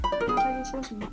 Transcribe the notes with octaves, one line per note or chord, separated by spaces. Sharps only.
B5
D5
A#4
G#4
G5